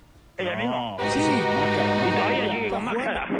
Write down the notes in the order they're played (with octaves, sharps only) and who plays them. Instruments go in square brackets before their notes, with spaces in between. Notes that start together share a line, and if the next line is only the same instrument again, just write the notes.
[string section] G#2 D#4 F#4 [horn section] G4 B4 A#5